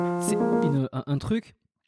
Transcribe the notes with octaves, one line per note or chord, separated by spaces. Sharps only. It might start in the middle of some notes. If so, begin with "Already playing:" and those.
Already playing: F3
G#3
A#3
A#3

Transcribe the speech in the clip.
C'est une un, un truc.